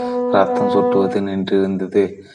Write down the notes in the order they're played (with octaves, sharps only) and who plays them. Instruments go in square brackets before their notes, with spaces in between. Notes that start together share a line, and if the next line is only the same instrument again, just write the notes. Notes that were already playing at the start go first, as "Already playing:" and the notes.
Already playing: [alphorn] B3
B3